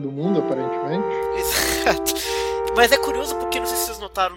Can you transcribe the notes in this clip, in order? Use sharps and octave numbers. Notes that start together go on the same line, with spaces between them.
E4 G4
F4 A4
G4 A#4
E4 G4
G4 A#4
G4 A#4
F4 A4